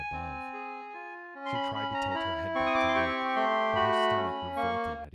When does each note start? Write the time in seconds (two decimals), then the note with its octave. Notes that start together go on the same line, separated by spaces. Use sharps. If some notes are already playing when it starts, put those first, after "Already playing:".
Already playing: G#5
0.13 C4
0.53 G#4
0.94 F4
1.35 C#4
1.46 C6
1.54 B5
1.75 C#4 B5
1.94 A#5
2.11 A#5
2.15 E4 B5
2.55 C4 C#6
2.66 D#6
2.75 D6
2.88 C6
2.95 G4 C#6
3.28 C#6
3.36 A3 C6
3.75 F#4 B5
4.17 C#4
4.56 A#3 C#6